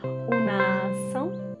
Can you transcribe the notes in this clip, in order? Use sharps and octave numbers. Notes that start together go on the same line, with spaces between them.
C3 C5
C5
G3
C5